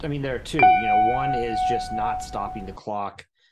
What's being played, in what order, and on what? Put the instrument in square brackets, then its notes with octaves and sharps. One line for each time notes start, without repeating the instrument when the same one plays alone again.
[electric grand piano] F#5 D7